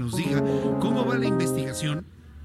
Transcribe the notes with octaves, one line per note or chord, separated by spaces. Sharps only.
F#3
C#3 G#3
A3
C4
C#3 A3
G#3
A3
A3
C3 C4
C4
D#4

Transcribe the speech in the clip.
nos diga cómo va la investigación